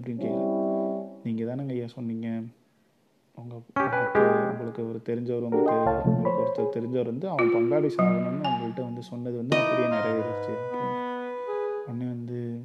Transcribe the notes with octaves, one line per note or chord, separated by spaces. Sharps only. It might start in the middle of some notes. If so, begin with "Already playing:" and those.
G3 C4 C#4 E4
C#4 G4 C#6
B4 G5 G#5
G#3 C#4 G4 G#4
D4 F#4 G4 A4 A#4
D#5 G5 C6
C#2 C#5 F5 A5
C3 F3 A3
C5 C#5 B5
G#4
F4
F#3
G#5
D#4 E4 D#5 D6
G#2 F5 A#5 C6
B4
B3
G#4